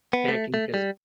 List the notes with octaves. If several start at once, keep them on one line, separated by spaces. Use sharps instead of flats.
B3
A3
A3
G3